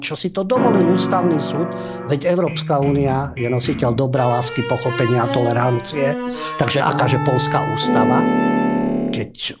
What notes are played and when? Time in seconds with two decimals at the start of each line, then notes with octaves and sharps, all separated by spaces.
0.55 A#2 C#3 E3 F#3 A#3
2.47 D#3
2.81 D#1 D#2 C#3
3.05 E1
3.36 A#2
3.63 A1 E2 A2
4.14 A4
4.47 A#4
4.86 F4
5.21 C#4
5.59 G3
5.91 B3
6.36 D#3
6.88 D3 G#4 A4
7.82 D1 B3